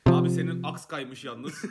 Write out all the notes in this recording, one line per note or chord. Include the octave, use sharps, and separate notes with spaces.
C3 F3